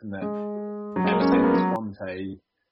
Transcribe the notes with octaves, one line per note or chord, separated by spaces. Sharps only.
G#3
F#3
G#3
A#3
C#4
B3
A#3
F#3